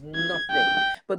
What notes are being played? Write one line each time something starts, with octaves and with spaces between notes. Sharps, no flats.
G#6
G5